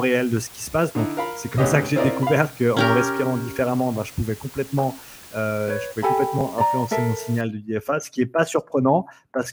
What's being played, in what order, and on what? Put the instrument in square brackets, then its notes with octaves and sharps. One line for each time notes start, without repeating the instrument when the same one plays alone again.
[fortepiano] D3 D#4 E4
A#4 F5 B5
D2 B3 C#4 G4 D#5
C4 E4 F4 A#4 D5 D#5
F5 B5
[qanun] C#4 G4 A#4
[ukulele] B4 C#5
G4 A4 G#5 B5
D5 A#5
A4 A#4 E5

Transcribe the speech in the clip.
réel de ce qui se passe. Donc c'est comme ça que j'ai découvert qu'en respirant différemment, ben, je, pouvais complètement, euh, je pouvais complètement influencer mon signal du DFA, ce qui n'est pas surprenant parce